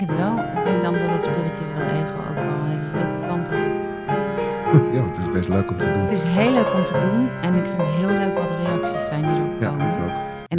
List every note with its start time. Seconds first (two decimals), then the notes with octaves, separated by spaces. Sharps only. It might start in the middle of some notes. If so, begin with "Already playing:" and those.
Already playing: G5
0.09 C3 D#3 G#3
0.37 F5
0.56 G#4
0.65 A#2 G3 A#4
0.94 G4
1.08 G#4
1.23 C#3 G3 A#4
1.79 C#3 G3 G4
2.37 C3 F3 G#3 F4
2.94 C3 D#3 G3 G4
3.23 F4
3.52 A#2 F3 G#3 G4
4.08 C#3 G3 G#4
4.38 A#4
4.65 A#2 F3 G#3 G#4
5.22 A#2 G#3
5.51 F4
5.80 C3 G3 G4
6.08 A#4
6.37 C#3 G#3 C5
6.47 C#5
6.57 C5
6.66 C#5
6.76 C5
6.94 C3 G3 C5
7.51 A#2 G3
7.79 C5
8.08 A#2 G3 G4
8.37 C5
8.66 A#2 G#3 C#5
8.83 F5
8.94 D#5
9.23 A#2 F3 G#3 G5
9.79 C#3 G#3 G5
10.08 G5